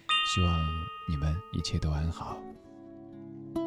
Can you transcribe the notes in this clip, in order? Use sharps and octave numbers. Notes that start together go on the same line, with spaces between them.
D#6 A#6 D#7 F7 G7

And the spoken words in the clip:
希望你们一切都安好。